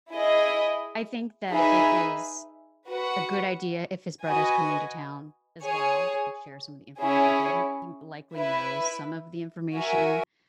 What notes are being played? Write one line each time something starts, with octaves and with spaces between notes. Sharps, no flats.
E4 G#4 D#5
D#4 G#4 B4 E5 G#5
F#4 B4 F#5
F#4 B4 D#5 G#5
G#4 C#5 G#5
C#4 E4 G#4 C#5
E4 B4 E5
F#4 A#4 E5 G#5